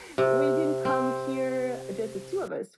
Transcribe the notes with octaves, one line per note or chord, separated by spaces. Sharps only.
C3
C4